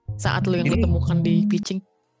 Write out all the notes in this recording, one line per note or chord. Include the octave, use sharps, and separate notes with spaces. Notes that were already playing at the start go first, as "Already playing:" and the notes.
G#2
C3
G3
A#3
E2
C3
E3
G#3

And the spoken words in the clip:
saat lu yang Jadi, ketemukan di pitching?